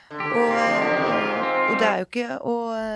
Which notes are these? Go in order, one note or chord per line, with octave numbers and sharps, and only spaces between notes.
D3
G4
G#2
A#2 C4
D3 F3
D3 F3 G4
C3 D#3
G#2 F4
C4
G3